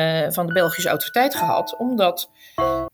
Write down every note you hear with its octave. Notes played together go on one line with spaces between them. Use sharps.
F#6
D#4 E5 A5
C2 E4 C5 E5 F#5 C#6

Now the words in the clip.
van de Belgische autoriteit gehad, omdat,